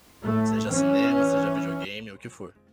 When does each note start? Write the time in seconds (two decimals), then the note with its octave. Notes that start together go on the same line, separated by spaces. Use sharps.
0.24 A2 A3
0.69 E3 C#4